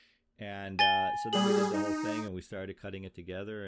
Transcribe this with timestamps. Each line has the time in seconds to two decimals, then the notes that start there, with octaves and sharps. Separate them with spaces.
0.79 G#5 A6 G7
1.33 G3 G#4 F#7
1.73 D#4